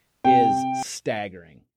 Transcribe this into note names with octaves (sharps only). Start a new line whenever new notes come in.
C3 G5